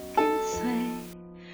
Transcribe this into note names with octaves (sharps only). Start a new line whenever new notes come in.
A4